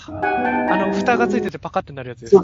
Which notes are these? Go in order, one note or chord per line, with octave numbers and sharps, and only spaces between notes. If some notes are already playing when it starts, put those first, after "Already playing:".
D#4
G4 F#5 G#5
B3
G5 A5
D#4
E4 G#5 A#5
G3
B3
F#4
G#3